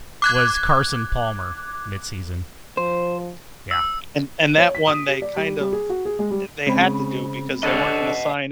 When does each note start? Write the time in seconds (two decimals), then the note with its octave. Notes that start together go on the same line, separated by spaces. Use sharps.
0.22 D6 F#6 G#6
2.77 F3 C5
3.71 E6
4.58 C#5
4.75 B6
4.87 D#6
5.08 G4
5.22 D5
5.36 G3
5.60 G3
5.73 G#4
5.89 F#4
6.05 G#4
6.19 G#3
6.31 G3
6.66 C#3 G#3 C4 B5
7.63 D4 A4 C#5 D#5 F#5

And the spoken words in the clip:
was Carson Palmer mid-season. Yeah. And and that one they kind of they had to do because they weren't going to sign